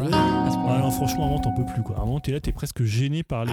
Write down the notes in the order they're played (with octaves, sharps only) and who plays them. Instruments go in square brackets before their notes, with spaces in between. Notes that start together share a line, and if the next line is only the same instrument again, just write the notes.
[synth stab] E2 A#2 F#3 [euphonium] C4 [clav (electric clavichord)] D#4 [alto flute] F#5